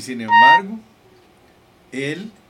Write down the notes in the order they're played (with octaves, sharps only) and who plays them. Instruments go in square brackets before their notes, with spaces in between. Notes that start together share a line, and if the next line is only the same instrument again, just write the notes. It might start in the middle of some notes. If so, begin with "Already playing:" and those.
[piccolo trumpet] A#5